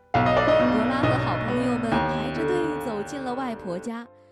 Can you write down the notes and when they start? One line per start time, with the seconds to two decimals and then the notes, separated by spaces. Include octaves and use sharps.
0.14 B1 F5
0.26 D#5
0.37 D5
0.47 D#4 D#5
0.60 B2
1.03 B1 D#4 D#5
1.48 B3
1.92 D#2
2.36 D3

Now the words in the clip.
朵拉和好朋友们排着队走进了外婆家，